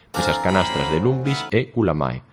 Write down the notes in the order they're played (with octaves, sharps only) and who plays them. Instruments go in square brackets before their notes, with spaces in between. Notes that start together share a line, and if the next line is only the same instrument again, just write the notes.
[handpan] E3 A4 [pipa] F3 D4 A#4 [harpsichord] C4 G#5 D6
[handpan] C3 E4 C5 [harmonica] A#3 A#5 B5
[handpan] A3 C#4 F#4
[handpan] A3 D#4 [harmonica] B3 E4 F5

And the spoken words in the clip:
pese as canastras de Lumbis e Kulamae.